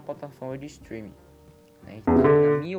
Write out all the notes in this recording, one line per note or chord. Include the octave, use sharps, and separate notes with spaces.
E2
C3
D3